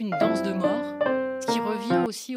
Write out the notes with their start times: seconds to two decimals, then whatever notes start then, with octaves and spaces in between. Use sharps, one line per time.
0.12 F5
0.21 G2 F3 C4 E4 E5
0.64 D4 D5
1.01 D5
1.06 C4 C5
1.48 A#3 A#4
1.90 F3 F4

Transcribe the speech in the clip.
une danse de mort. Ce qui revient aussi